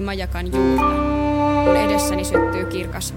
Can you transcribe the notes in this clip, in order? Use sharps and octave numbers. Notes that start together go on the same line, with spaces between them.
C3
D4 A5 D6
C5
E4 B4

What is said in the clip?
majakan juurta, kun edessäni syttyy kirkas